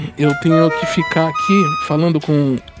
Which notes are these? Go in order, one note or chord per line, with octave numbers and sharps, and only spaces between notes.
F5
D#5
A#4
E5
B5
D#6